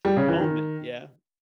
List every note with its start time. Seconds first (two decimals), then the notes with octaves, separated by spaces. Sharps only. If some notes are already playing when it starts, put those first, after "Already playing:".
0.05 G3
0.17 C#3
0.28 E3
0.40 D#3